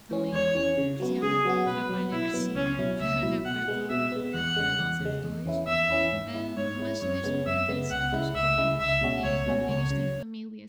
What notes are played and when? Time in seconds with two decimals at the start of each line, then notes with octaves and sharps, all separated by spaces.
0.11 E3 C#4
0.33 E2 C#5
0.55 E3 C#4
0.78 C#3
1.00 F#3 B3 F#4
1.22 C#3 G#4
1.45 F#3 B3 F#4
1.66 B2 B4
1.89 F#3 B3
2.12 B2 E4
2.34 F#3 B3
2.55 C#2 C#4
2.79 B2 F#3 E4
3.00 C#2 E5
3.22 B2 F#3 E4
3.45 B2 F#5
3.68 G#3 B3
3.90 B2 E5
4.12 G#3 B3
4.34 E2 F#5
4.57 C#3 G#3
4.79 E2
5.00 C#3 G#3
5.23 E2
5.46 E3 C#4 E4
5.68 E2 E5
5.90 E3 C#4 E4
6.12 G#2
6.35 G#3 E4
6.57 G#2 C#5
6.79 G#3 E4
7.01 F#2 C#5
7.24 C#3 G#3 B3
7.46 F#2 E5
7.68 C#3 G#3 B3
7.90 C#2 F#5
8.12 C#3 G#3 E4
8.35 C#2 E5
8.58 C#3 G#3 E4
8.80 C#2 E5
9.01 B2 G#3 C#4 F#4
9.24 C#2 C#5
9.46 B2 G#3 C#4 F#4
9.69 C#2 C#5
9.91 C#3 F#3